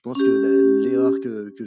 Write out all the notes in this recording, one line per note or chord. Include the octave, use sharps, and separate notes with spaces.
C#4 G4